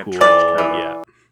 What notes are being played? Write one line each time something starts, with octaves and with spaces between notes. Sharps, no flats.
E3 D5
E3